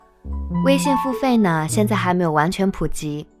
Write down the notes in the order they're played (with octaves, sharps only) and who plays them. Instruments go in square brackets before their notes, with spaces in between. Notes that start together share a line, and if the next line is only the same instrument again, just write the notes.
[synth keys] C#2
F3 B5
A5 B5 C#6
A4
A#2 D#4